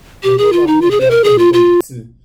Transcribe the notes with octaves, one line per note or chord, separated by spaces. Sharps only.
G4
G#4
F4
D#4
F4
G#4
C5
A#4
G#4
F4
F4